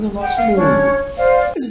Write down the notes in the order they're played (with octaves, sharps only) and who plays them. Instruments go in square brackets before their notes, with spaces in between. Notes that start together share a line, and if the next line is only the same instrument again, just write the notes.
[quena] F#5 [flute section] G5
[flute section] F5
[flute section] C#4 D4 [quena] C#5
[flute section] C5 F5 [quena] D5